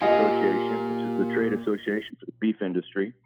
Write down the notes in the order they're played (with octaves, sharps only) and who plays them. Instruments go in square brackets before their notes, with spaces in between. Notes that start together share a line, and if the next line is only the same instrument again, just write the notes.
[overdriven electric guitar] A#2 [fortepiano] F4 D#5 [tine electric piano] G4 G#5